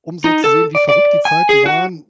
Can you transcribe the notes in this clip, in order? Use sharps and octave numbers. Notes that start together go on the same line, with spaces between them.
D#4
A4
D5
D5
G#5
G#4
F#4